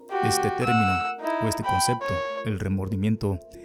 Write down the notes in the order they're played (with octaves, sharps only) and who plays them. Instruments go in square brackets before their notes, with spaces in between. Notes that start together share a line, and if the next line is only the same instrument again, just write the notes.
[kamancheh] F#4 G4
F#5 E6
D#4 E4
G5 B5
C#5